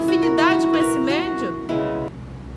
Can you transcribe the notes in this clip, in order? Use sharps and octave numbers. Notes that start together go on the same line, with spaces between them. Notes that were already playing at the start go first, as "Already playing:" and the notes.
Already playing: E3 B3 C#4 E4
F#4
A#4
E4
F#4
B4
A#4
F#4
C#3 G#3 B3 E4